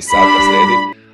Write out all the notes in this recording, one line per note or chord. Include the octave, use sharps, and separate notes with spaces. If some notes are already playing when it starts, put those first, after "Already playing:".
G3 D4 B5